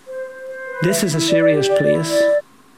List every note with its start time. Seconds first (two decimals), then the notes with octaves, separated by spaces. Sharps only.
0.06 C5
0.26 C5
0.47 C5
0.66 B4
0.87 E5
1.07 E4
1.27 D5
1.48 G4
1.68 D5
1.88 E4
2.08 D5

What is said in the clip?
This is a serious place.